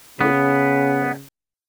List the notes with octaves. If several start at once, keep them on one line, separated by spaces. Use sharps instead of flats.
C#3 B3